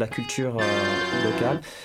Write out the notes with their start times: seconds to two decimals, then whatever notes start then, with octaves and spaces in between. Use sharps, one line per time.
0.12 G#4
0.59 F#3 C#4 F4 G6 A6
1.12 E3